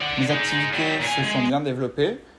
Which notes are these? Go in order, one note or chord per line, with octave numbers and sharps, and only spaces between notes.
D5 F#5
G#3 D#4
F#3 G3
A#2 G#5
G#3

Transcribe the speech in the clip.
mes activités se sont bien développées